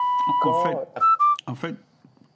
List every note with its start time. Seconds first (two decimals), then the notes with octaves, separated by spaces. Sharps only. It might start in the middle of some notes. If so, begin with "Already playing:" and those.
Already playing: B5
1.01 E6
1.19 D6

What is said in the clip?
en fait, en fait